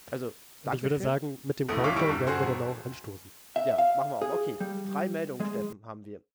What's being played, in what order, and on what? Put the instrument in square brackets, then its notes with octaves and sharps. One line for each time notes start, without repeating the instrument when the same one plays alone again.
[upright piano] D#1 A#1 A2 D3 D#6
C2 C#4 C#5 F5 D6 B6
D#3 G3 C#6 E6 D7
E2 G2
G2 F#4 G#4 A4 C5
E1
[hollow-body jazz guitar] E5
F5
G#4
G3
G#3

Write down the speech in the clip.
Also, ich würde sagen, mit dem Countdown werden wir dann auch anstoßen. Ja, machen wir auch. Okay, drei Meldungen, Steffen, haben wir.